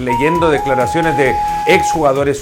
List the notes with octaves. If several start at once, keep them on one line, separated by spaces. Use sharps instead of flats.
A#5
B5
A#5
F#5
G#5
G#5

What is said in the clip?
leyendo declaraciones de exjugadores